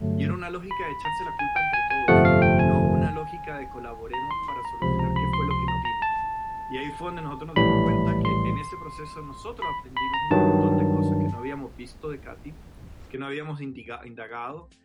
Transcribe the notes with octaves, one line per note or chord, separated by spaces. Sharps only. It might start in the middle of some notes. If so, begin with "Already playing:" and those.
Already playing: G2 D3 F#3 A3
B5
A#5
G#5
G5
G#5
G#5
G1 F2 C3 F3 A3 F#5
F5
G5
G#5
A#5
C6
B5
A#5
C#2 C3 F3 B5
A#5
B5
C6
C6
A#5
A#5
A5
A#1 A2 E3 G3 B5
C6
B5
B5
A#5
G2 D#3 F#3 A5